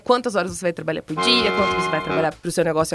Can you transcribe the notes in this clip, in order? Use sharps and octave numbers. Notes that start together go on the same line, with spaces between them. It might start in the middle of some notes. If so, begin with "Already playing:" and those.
F#2 C6
F#2